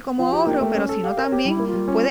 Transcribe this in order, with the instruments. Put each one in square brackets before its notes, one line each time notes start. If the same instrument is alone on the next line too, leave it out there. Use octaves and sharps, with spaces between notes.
[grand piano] F3 [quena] F5
[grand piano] G4 [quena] G5
[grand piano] A#3 [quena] G5
[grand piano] A3 [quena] G5
[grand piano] C#4
A4
[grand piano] G4 [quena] F5
[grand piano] A#4
[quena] C#5
[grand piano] G4
[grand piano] G3 [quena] E4
[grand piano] A#3
[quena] F4
[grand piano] G3
C#4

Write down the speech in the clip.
como ahorro, pero si no también puede